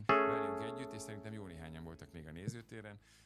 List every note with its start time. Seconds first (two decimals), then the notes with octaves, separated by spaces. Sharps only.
0.09 A3 C#4 G#4 A4